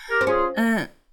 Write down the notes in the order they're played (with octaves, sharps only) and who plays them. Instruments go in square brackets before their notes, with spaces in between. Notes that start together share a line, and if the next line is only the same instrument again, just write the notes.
[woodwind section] G4 A#4
[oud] C4
[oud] C#4 [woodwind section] F4 G#4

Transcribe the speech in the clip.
E,